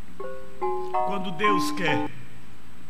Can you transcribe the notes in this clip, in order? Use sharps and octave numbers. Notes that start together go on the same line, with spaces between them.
G4 C5
F#4 G#5
D#5 F#5 A#5 C#6 D#6
D4 C6
D4 A4 C5 G5 A5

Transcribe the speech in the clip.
Quando Deus quer